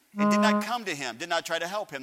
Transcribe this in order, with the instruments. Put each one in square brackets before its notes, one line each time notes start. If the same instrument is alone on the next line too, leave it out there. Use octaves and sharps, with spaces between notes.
[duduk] G#3